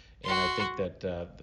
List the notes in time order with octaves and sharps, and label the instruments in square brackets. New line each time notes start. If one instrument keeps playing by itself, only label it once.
[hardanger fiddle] F#4 C6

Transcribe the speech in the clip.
and I think that uh,